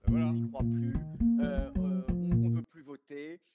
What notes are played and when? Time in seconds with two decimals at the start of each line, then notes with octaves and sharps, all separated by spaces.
0.07 A#2
0.60 A#2
0.95 D#3
1.20 A#3
1.43 F#3
1.58 C#4
1.75 F#3
2.08 F3
2.31 A#2